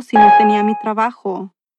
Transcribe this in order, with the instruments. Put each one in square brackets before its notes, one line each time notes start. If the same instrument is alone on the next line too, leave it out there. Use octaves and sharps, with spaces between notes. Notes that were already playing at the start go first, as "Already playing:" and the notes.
[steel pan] G#5